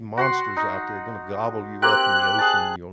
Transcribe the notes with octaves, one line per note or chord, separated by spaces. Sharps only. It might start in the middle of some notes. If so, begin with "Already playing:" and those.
F#4 F#5 C6
D#4
A#3 C4 G4 F#6
G#4 A5